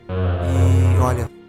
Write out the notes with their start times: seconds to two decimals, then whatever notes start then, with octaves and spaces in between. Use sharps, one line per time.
0.09 F#2
0.24 F2
0.39 F2
0.54 F#2
0.68 F#2
0.84 F#2
0.98 E2